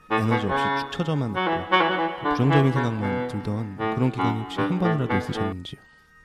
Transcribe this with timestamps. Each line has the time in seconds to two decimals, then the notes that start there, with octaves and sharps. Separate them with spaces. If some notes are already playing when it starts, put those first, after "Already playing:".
0.11 A2
0.31 B2
0.50 C#3
1.35 F#3
1.47 E3
1.72 F#3
1.81 E3
1.89 F#3
1.98 E3
2.24 D3
2.50 E3
2.75 C#3
3.01 B2
3.79 A2
4.18 F#2
4.57 G2
4.84 A2
5.10 B2
5.35 A2